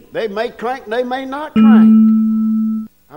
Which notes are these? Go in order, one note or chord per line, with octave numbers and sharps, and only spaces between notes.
A3